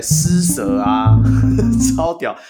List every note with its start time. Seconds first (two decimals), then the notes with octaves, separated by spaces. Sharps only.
0.11 D#3
0.25 D#3
0.30 F3
0.49 D4
0.68 C4
0.86 C4
1.05 A1 A2
1.17 A#3
1.25 C4
1.43 C4
1.62 A#3
1.80 C4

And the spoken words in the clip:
狮蛇啊，超屌！